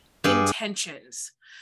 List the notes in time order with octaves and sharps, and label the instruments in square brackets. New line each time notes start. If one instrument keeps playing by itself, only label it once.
[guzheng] G2 G#4